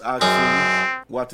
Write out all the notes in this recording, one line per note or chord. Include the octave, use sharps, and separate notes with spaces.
F#2 C4 D#4 G#4